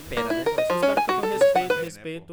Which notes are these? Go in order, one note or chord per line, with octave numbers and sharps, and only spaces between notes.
A#3
E4
A#4
D#5
F3
C#4
G#5
F#4
A4
C#5
F#5
B4